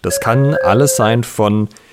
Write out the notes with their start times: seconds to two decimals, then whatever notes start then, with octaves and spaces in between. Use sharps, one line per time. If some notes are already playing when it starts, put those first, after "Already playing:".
0.10 C#5
0.55 C5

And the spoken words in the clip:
Das kann alles sein von,